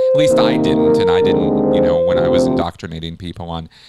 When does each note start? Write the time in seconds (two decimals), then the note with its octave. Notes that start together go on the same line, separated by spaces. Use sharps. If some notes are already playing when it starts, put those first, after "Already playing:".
Already playing: C5
0.29 C3 D#3 A#3
0.74 A#4
1.19 D#2 D3 G#3 C4
1.65 C5
2.10 D2 C3 F3 C4